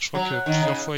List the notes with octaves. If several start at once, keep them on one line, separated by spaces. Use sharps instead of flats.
F#3
D#3
C#3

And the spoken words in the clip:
je crois que plusieurs fois,